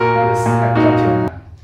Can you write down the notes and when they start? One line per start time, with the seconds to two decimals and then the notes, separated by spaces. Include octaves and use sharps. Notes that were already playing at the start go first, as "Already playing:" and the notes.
Already playing: A#2 F#4 A#4
0.16 A#3
0.46 A#2
0.75 A#3 D#4 F#4
1.06 F#3